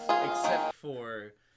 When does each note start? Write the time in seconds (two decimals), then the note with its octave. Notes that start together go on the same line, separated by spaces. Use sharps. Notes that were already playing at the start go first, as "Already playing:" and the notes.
Already playing: D#3 A#3
0.09 F4 G#4
0.44 D#3 A#3 D#4